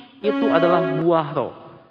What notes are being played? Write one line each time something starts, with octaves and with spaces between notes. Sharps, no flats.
C#4 C#5
E5
F#4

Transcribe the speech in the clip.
itu adalah buah roh.